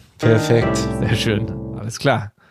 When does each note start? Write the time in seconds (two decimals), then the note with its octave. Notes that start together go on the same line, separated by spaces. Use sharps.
0.23 D#3
0.37 D4
0.61 C2 A2 C#4 G4 D5 E5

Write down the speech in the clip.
Perfekt. Sehr schön. Alles klar.